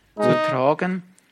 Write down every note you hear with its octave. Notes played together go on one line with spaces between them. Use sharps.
B2 G#3 D#4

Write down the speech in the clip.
zu tragen,